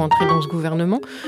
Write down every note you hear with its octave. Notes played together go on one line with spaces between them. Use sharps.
A#5
G4
C#6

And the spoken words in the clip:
entrer dans ce gouvernement.